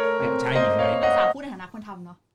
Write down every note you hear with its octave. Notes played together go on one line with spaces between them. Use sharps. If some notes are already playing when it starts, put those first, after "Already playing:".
Already playing: A3 A#4 C#5
C4
A#3 C5 D#5
C#5 F5
A#3
D#5 F#5